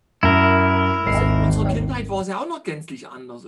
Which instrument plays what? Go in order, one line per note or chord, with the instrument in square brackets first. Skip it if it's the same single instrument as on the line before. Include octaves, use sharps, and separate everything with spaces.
[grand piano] F#2 [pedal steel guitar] E4 A#4
[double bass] G#1 [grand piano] D#2 C7